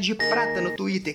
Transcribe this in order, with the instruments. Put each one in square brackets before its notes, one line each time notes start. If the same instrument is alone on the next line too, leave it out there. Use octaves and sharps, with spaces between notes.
[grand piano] D#3 A#3 D#4 G#4 [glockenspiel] A#6